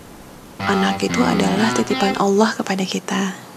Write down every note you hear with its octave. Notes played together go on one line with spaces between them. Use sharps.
G2
F2
B2
C4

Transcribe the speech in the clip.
anak itu adalah titipan Allah kepada kita.